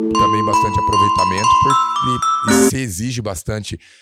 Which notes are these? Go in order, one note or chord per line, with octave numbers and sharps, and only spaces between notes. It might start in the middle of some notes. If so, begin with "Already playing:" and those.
Already playing: A3 E4 A4
C6
B5
C6
B5
B5
C6
E6
D6
E6
A3 C4 G4 F#6